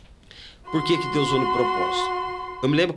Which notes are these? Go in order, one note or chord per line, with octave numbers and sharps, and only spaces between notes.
F#4 C6